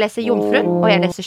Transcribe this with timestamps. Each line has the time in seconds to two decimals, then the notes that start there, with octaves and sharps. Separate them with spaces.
0.23 G#2
0.63 F3